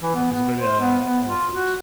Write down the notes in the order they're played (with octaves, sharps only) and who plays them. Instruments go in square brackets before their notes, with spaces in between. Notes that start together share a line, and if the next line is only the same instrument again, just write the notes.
[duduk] E3
B3
B3
C5
B3
B3
F4
F#4